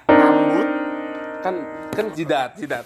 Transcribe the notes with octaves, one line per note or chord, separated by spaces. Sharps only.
C4 D4 D#4 A#4